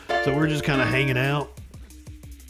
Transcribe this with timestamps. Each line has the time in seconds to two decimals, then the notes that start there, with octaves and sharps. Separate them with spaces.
0.09 F4 A4 D5 F5
0.74 C#4 D#4 D5